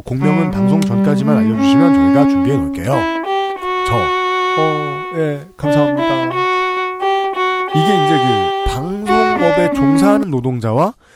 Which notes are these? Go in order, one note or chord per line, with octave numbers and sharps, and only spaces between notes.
F#3
G3
G3
A3
C#4
E4
G4
F#4
D4
E4
F#4
G4
F#4
G4
F#4
D4
C#4